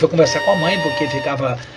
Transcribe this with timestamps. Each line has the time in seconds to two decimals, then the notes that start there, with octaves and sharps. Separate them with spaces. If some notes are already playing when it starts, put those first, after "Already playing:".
0.19 D5 A#5